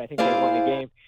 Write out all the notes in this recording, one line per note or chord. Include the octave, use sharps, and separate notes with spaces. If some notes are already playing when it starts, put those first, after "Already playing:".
E4 G#4 C5 D5 F5